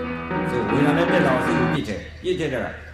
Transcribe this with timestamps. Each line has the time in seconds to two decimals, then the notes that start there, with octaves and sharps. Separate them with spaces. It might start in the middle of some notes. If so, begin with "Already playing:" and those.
Already playing: E2 B3
0.31 D#3 F#3
0.69 E2 C#4
1.08 D#3 F#3
1.47 E2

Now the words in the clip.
ဆိုဝေဒနာလည်းတက်လာအောင်စိတ်ကိုပြစ်ထည့်ပြစ်ထည့်တာ